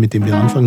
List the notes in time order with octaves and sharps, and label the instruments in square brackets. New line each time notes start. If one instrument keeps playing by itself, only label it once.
[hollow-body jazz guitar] G#2 D#3 G#3
[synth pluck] D#4
B3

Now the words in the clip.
mit dem wir anfangen.